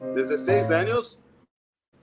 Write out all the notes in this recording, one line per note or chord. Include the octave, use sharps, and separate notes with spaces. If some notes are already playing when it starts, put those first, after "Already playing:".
Already playing: C3 C5 D#5
A2 C#5 F5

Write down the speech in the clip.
16 anos.